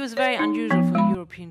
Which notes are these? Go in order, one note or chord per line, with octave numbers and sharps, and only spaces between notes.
C#5
D#4
F3 B3
G#3 B5